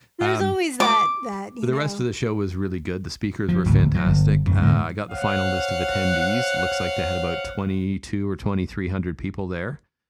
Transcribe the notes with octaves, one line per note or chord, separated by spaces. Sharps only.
D6
F3
G#1 D2 A2
F#3
G1
C2 F#2
G#2 D3 G#3
C5 C#5 F5 F#5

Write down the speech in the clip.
There's Um, always that that you But the rest of the show was really good. The speakers were fantastic. Uh, I got the final list of attendees. Looks like they had about 22 or 2,300 people there.